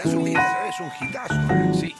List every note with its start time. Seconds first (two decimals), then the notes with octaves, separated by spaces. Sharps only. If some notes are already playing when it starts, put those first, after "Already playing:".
0.04 E3 B3 C#4
0.35 F#5 B5 C6 F#6 A#6 D#7
1.02 D7
1.30 D2 F#6
1.49 G#1 F3 F#3 F#5 A#6